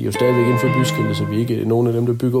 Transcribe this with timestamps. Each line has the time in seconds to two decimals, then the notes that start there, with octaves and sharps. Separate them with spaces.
0.15 G#3 A4 C5
0.67 D#3 E3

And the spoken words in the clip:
er jo stadigvæk inden for byskiltet, så vi er ikke nogen af dem, der bygger